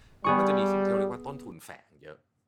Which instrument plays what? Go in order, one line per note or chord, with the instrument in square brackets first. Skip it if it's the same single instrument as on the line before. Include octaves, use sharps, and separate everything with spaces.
[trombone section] G3 [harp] B3 G#4 C#6